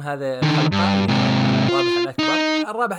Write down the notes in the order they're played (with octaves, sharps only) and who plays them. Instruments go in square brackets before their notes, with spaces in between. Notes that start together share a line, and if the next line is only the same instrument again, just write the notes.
[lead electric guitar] D3 D#3
G2
G#2 C3
F4
D#4 D#5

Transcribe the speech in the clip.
هذه الحلقة اللي هي آه الرابح الأكبر. الرابح